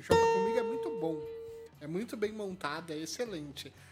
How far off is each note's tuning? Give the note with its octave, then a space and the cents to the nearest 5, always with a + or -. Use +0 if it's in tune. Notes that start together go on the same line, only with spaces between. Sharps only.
A#4 -35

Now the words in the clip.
O Chapa Comigo é muito bom, é muito bem montado, é excelente.